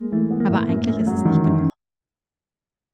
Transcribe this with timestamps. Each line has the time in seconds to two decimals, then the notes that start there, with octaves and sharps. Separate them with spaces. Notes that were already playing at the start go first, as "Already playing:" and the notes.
Already playing: G#3 A#3
0.12 E3 A3
0.30 B3
0.40 A#3
0.49 A2
0.68 F#2 A#3
0.87 F#2 A#3
0.97 A3
1.07 F#3 G#3
1.25 D#3 E3
1.45 F#2